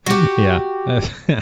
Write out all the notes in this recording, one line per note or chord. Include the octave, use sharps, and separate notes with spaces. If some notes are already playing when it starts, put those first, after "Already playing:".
F#4 G4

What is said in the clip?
Yeah. Uh,